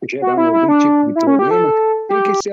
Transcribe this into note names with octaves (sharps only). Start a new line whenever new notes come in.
F#4
E4
E4
D4
E4
C#4
G4
A4
G4